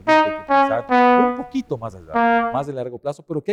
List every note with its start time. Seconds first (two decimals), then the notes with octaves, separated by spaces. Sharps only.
0.08 D#4
0.50 C#4
0.90 B3
2.15 A#3